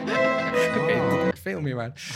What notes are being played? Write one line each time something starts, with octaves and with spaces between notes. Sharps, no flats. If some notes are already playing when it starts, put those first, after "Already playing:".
Already playing: E3 A3 C4
C5 E5
B4 D#5
F#3 C4 E4 B4 D#5